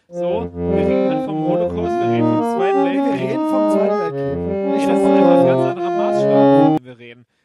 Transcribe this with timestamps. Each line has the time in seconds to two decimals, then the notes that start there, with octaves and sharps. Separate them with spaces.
0.12 F3
0.30 F2
0.49 F2
0.67 G3
0.86 C4
1.05 D#3
1.24 D#3
1.43 F3
1.61 F2
1.81 F4
2.00 A#2
2.18 D#4
2.36 A#3
2.56 G4
2.74 C#4
2.94 C#4
3.13 C3
3.31 D#4
3.50 G#3
3.69 G3
3.88 G#4
4.07 C#3
4.25 F2
4.44 G3
4.63 C#4
4.81 G3
5.01 C#4
5.20 F3
5.38 C3
5.57 F4
5.76 F4
5.95 G#3
6.14 C#3
6.33 C#4
6.52 D#3